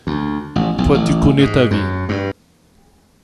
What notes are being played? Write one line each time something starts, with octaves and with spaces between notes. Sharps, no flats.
D2
A1
B1
A1
G#2
F#2
G2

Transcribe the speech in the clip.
Toi, tu connais ta vie.